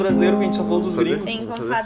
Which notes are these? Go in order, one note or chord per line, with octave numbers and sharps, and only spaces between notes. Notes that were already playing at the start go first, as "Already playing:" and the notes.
G#3 C4